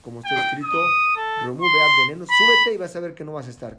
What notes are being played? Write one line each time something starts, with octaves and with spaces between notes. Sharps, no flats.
G5
D#6
A4
C6
B5